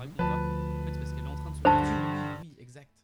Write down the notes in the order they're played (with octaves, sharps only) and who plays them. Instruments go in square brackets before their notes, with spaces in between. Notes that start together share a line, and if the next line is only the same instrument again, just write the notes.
[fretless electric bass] D2 F3 [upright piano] B4 A5
[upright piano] G2 D3 [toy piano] C5 A5